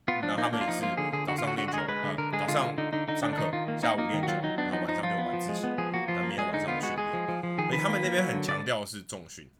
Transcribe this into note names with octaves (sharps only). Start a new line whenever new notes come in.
B3 F4
F3 D4
A#3 D#4
A#3 D4
F4
F3 D#4
A#3 F4
D3 G#4
D3 G#4
D3 F#4
F4
D3 F#4
D3 F#4
F#4
G#3 G#4 A#4
G#3 B4
D3
D3 A#4
G#3 G#4
D3 F4
D3
D3 D#4
D3 D#4
D3 D#4
D3 D4
D4
D#3 D#4
D#3 F4
A#3
A#3 D#4
A#3 D#4
D#3
F#4
F#3 F4
F#3 D#4
B3 D4
F3 D#4
F3 D#4
F3 F4
B3
F3
G#3
B3
F3 G#4
A#3 F#4
F3 F4
A#3
G#3 G#4
D3 D#4
B3 F4
G#3 F#4
G#3 G#4
F3
F3
F3
D#3 G#4
D#3 B4
A#3
A#3
F#3
D3
D3 D5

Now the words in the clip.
嗯、那他们也是早上练球，呃，早上上课，下午练球，然后晚上就晚自习。那没有晚上的训练，而且他们那边很强调是重训。